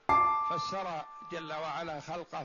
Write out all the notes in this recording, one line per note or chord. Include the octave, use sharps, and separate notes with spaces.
A5 D6 C7